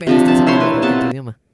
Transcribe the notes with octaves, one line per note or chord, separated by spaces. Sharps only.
C3 F3 D4
A5
E4 C5 C#5 C6
A#3 B4
C3 B3 A5